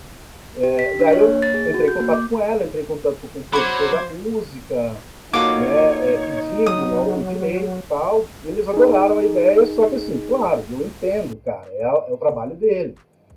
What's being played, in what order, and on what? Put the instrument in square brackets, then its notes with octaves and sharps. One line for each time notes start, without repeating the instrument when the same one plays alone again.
[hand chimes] G4
B6
D4
C#5
A#3
A6
G#4
F#4
G6
A#3
D6
[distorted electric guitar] F#3 [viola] C5 [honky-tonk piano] B5 [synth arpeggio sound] D6 G#6
[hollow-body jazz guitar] A#3 F#4 [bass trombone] D#4 [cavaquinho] F4 A4 D6 [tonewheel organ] C#5
[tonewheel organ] F#3 [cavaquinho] D#6
[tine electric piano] D#4 G#4